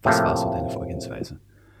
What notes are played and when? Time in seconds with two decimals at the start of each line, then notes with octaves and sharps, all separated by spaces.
0.05 A2 C3 F3 A3 A#3